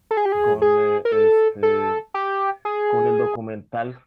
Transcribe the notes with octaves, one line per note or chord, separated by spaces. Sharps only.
A4
G#4
G4
G#4
G#4
A#4
A4
A4
G4
G#4